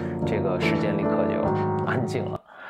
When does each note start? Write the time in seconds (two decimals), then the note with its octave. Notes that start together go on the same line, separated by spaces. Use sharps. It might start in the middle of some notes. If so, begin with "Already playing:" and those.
Already playing: F#2 D3 F3 A#3
0.22 F#2 D3 F3 A#3
0.62 E3 A3 D4
1.03 E3 A3 D4
1.43 G#2 D#3 F#3
1.84 G#2 D#3 F#3